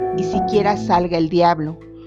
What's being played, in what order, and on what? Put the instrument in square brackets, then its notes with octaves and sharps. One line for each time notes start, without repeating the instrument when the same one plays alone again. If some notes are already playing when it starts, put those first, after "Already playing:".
Already playing: [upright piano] F#4 F#5
E3
F#2 F#4 F#5
E3
A2